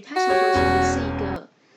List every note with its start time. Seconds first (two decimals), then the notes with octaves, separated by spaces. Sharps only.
0.16 F#4
0.30 G4 C#5
0.54 E1 E2 C#4